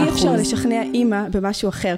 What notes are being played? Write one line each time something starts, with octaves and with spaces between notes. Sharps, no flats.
C4 G4 D5 A#5